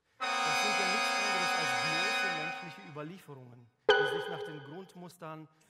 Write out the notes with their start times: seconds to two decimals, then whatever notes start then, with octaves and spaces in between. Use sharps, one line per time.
0.21 A#3 C4 B4 C#5 F#5 D#6
3.89 G#4 B4 G5 F#6